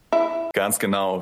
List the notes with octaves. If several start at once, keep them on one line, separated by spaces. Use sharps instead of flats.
E4